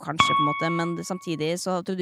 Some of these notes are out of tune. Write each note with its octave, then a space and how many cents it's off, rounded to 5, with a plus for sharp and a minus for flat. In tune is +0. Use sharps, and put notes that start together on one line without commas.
C#6 +5